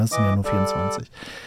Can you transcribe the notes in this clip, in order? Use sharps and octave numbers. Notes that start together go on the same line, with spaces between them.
E3 D#5 D6
G3 A4 D5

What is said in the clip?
Es sind ja nur 24.